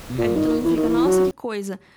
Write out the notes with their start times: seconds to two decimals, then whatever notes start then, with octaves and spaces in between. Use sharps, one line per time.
0.18 A#2
0.36 D#3
0.65 E3
0.76 D#3
0.88 E3
1.05 F#3